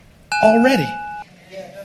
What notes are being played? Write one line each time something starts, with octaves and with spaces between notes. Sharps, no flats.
G#5 F#6 E7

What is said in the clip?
already.